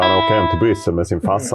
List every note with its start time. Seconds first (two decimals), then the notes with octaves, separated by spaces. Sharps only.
0.02 E4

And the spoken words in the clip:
Han åker hem till Bryssel med sin farsa.